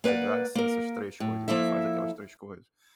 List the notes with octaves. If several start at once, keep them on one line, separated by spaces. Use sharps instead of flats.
A#3 B4 C5 D5 F#5
A#3 A#4
A2
F3 A#3 E4 A4 E5